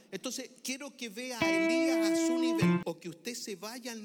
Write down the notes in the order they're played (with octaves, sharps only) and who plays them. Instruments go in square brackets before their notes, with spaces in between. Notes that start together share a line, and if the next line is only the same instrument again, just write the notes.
[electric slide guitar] E4
F3